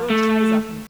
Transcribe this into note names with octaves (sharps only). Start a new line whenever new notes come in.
A3